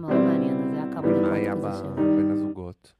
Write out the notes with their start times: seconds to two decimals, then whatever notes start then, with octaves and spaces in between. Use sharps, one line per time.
0.08 B2 G3 C4 E4
1.02 E3 G3 B3 D#4
1.97 D#3 G3 D#4